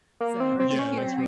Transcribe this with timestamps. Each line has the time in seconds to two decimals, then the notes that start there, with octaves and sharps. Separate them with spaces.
0.21 A#3
0.40 C4
0.59 C4
0.70 C4
0.79 C#4
0.98 C4